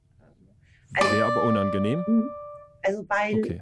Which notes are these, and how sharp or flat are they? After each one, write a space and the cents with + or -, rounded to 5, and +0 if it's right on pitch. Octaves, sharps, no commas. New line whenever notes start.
D5 +5